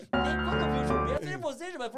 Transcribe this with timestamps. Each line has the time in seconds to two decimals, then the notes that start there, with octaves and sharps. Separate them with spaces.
0.13 D2 F6
0.26 G6
0.39 F6
0.52 D3 F3 F6
0.90 D2 D6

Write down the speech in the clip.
E aí, quando eu vi o Gilberto, ele é você, Gilberto?